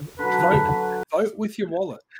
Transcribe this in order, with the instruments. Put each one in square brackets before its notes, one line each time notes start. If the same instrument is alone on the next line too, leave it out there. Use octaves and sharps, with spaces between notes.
[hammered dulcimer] D3 F#3 [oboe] B4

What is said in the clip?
vote vote with your wallet.